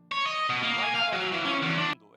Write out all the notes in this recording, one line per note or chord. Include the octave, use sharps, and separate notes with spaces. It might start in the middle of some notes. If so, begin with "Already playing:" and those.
C#5
D#5
B2
A#3
G#5
F5
F#3
E3
C#4
E2
D4